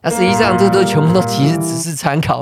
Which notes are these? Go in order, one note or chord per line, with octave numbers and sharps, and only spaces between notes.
A#3
A#2
A#2
G3
A#3
A#2
A#2
G3
E3